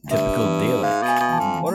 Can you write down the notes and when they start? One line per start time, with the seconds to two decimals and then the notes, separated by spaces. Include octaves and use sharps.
0.10 G2 E5
0.83 G#2 F5
1.02 B2
1.08 G#5
1.21 B2
1.33 A5
1.39 F2